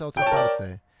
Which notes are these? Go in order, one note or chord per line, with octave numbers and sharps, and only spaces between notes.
A#4 C#5 D5 G5 A5